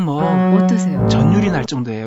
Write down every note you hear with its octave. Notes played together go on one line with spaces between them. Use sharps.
F#3
A1